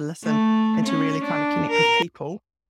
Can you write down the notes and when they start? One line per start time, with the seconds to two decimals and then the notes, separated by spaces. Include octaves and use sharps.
0.24 A3
0.85 C#4
1.24 D4
1.70 A#4